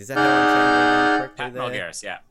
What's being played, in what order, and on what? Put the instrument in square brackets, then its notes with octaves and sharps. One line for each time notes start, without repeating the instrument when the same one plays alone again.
[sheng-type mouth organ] D#4 G#4 D5 F#5 F6 G6